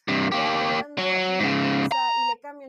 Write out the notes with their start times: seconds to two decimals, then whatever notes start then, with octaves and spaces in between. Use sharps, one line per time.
0.08 G2 C3
0.32 A#3 G4
0.98 F#3
1.39 G#2 C#3
1.92 A#5